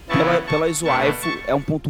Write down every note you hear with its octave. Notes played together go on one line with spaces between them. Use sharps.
C#3 E3 B3 E4 A5 C#6
A5 C#6
B2 A3 D4 A5 C#6
A5 C#6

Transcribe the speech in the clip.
pela, pelas waifu é um ponto